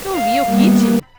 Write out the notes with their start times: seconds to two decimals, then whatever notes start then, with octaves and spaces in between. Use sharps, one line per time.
0.14 F5
0.46 G3 A#3 B3